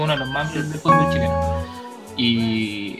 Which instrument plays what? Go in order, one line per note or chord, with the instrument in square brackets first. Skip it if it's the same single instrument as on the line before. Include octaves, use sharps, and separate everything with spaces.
[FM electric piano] G6
[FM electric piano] E2 G#5 [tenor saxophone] C#5 [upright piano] C#6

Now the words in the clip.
uno de los más amplios del fútbol chileno. Y